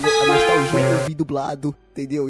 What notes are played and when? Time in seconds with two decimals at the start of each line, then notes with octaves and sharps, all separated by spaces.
0.03 A4 G#5 D#6 B6
0.28 F4 G5
0.73 C3 C#5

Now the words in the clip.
a a nostalgia. Eu vi dublado, entendeu?